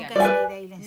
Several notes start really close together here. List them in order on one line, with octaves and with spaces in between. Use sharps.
D5 G#5 B4